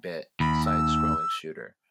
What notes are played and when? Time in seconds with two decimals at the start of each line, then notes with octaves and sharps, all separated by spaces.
0.40 D#2 B5
0.66 E6